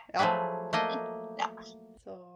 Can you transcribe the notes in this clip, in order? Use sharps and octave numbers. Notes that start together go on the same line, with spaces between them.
F3 F#3 A3 G#4 B4
A3 A#3 D#5